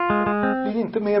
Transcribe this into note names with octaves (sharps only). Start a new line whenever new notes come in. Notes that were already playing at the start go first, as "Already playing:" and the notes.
Already playing: F4
G#3
G#3
C4